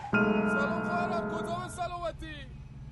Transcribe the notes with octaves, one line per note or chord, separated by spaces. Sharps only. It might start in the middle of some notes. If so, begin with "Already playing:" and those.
B1 G#3 A3 F6 D#7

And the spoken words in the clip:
سلام خواهرم کجا به سلامتی؟